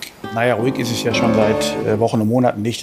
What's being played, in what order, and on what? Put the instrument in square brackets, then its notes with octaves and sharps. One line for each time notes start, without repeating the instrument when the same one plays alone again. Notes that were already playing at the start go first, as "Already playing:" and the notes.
[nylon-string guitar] G4
[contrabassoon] G#1
[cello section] D2 A4 C#5 [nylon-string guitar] F3 G3 C4
[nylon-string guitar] D3 D4 D#4
[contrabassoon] A1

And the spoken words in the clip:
Naja, ruhig ist es ja schon seit äh, Wochen und Monaten nicht.